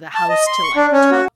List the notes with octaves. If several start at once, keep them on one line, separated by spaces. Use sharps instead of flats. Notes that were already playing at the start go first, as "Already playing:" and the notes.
A5
D#5
C6
C#6
D4
C#4
F#4